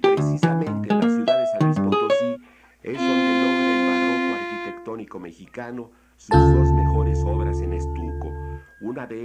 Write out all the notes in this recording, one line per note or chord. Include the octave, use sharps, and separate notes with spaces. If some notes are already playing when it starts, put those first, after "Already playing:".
G4
D2
E3
G#2
G#3
A#3
E5
D#3
G2
G#4
C#5
C4 F4
D2 C#3 F4 A4 A5